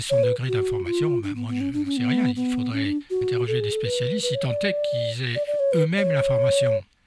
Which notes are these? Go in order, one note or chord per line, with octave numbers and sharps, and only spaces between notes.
C#5
B4
F#4
F4
D4
B3
B3
C#4
D4
C#4
B3
B3
C#4
D4
F#4
A4
G#4
A4
B4
B4
C#5
D5
D5
D5
C#5
B4
C#5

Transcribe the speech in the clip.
son degré d'information? Ben, Moi, je n'en sais rien. Il faudrait interroger des spécialistes, si tant est qu'ils aient eux-mêmes l'information